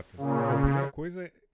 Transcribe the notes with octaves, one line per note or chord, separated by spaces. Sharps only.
A#2 C#3
C#3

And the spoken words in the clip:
Né? Bom, primeira coisa,